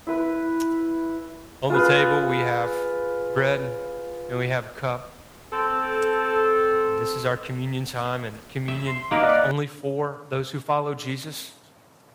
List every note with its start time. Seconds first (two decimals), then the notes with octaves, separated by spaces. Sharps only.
0.07 E4 B4
1.70 F4 G#4 B4
5.52 C4 A4
8.68 E5
8.87 C6
9.11 A#3 D#4 A#4 B4 D6
9.23 D5 D#5 F#5